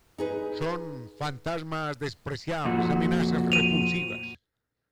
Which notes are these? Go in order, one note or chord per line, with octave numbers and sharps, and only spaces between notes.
D#4 G#4 B4
F2 A#2 F#4
D#7 F7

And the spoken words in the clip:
son fantasmas despreciables, amenazas repulsivas.